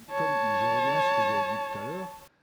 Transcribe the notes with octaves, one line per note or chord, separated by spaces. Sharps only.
C#5 A5